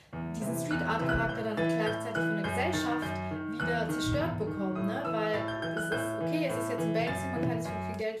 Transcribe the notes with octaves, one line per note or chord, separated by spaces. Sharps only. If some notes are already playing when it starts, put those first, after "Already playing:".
E2
C3
E3
E2 F#6
E6
C3 E3
F#6
A2 G6
E3 A6
A2 G6
E3 F#6
F#2 G6
D#3 A6
F#2 G6
D#3
E2 F#6
D#3
E2
D#3
A2 D#6
E3 E6
A2 A6
G6
E3 G6
F#6
A2 G6
E3
A2
E3
F#2 A6
E3
F#2